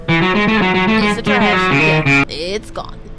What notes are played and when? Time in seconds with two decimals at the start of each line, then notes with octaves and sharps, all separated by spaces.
0.09 E3
0.22 F#3
0.35 G#3
0.48 A3
0.57 G#3
0.62 F#3
0.74 F#3
0.88 A3
1.01 G#3
1.27 G#3
1.41 G#3
1.53 F#3
1.71 C#3
1.79 D#3
2.06 C#3